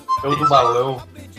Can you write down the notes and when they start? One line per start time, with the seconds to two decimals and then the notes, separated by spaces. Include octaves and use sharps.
0.08 C6
0.30 D6
0.42 E6
0.52 D#6
0.63 D6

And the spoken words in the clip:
É o do balão.